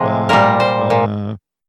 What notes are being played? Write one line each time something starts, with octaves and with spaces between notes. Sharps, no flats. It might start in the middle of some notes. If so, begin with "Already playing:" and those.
Already playing: C3 F3 G#3
A#2 G3 A#4
C5
A#2